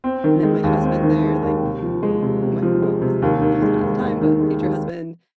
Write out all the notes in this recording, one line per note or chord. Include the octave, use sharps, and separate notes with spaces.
C4
D#3
G#3
D#2
C4
D#3
G#3
D#2
C3
F3
G#3
C3
C3
F3
G#3
C3
D#2
D#3
G#3
D#2
D#2
D#3
G#3
D#2